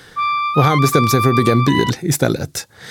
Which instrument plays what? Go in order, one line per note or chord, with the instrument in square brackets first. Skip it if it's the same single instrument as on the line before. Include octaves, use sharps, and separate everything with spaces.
[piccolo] D6
D#6
D6
C6
D6
D6
B5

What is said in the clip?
Och han bestämde sig för att bygga en bil istället.